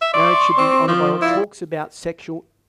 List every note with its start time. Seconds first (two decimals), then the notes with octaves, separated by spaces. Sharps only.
0.01 E5
0.14 D5 C6 C#6
0.58 C4
0.88 F3
1.22 E4 D5 F5